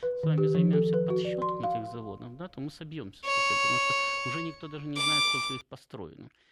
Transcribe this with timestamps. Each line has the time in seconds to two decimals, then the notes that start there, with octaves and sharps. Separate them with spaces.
0.03 B4
0.23 D#3
0.38 G4
0.55 F3
0.73 A4
0.93 B4
1.10 F#4
1.25 D5
1.42 C6
1.63 F5
3.25 C#5
4.97 D6